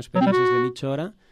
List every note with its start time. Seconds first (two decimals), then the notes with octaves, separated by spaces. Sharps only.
0.15 F#3
0.21 C4
0.26 G3
0.32 F#4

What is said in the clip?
experiències de mitja hora